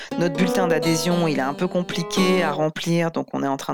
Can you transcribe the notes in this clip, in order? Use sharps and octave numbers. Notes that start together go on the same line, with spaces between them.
C#4
A#3 B3
E4 A#5
G3
G#3 E5
F#3 G3 C#4 D4 B4